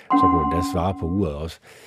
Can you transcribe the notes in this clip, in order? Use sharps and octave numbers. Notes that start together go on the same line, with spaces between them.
C#4 F#5 C6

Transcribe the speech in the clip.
Så kan du da svare på uret også.